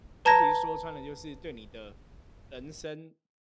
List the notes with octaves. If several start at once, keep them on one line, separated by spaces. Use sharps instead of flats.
B4 A5 A#5 G#6 A#6